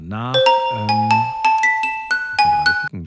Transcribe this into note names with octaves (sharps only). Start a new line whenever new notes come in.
C5
A#5
G#5
A5
A5
B6
E7
F#6
G#5
F#6